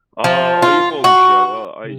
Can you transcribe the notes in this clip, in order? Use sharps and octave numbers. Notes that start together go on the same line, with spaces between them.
F3
F4
F#4